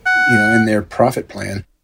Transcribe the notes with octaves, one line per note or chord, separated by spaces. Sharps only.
F#5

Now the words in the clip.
you know, in their profit plan.